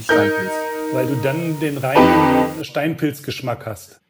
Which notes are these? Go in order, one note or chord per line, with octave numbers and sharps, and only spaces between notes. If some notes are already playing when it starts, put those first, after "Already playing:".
D#4 A#4 G6
F2 D#4 G4 B4 A5